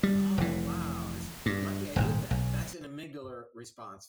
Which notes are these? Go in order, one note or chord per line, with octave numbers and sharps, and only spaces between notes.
G3
F1 E3
G2
D#1 G#1 G#2
B1